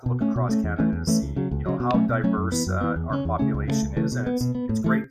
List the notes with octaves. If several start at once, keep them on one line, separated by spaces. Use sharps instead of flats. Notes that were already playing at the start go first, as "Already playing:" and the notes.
B2
A3 C#4
B2
A3 C#4
E2
E3 A3 C#4
E2
E3 A3 C#4
C#2
C#3 F#3
C#2
C#3 F#3
B2
F#3 A3 C#4
B2
F#3 A3 C#4
F#2
E3 B3
F#2
E3 B3
E2
C#3 A3 C#4
E2
C#3 A3 C#4
C#2
C#3 E3 A3
C#2
C#3 E3 A3
B2
B3
B2
B3
A2
E3 A3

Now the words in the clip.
to look across Canada to see you know how diverse uh, our population is, and it's it's great